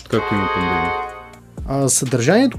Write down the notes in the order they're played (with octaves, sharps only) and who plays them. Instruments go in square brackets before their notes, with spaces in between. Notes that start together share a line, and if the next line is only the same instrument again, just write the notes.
[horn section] F#4 G#4 A4 C5 D#5 F#5